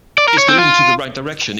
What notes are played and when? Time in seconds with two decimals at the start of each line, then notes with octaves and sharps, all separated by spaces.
0.18 D5
0.28 A#4
0.38 C#5
0.48 C4
0.58 F4